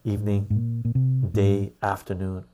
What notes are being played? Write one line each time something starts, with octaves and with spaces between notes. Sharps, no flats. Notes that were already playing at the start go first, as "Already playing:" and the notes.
G#2
G#2
A#2
A#2
C3
G#2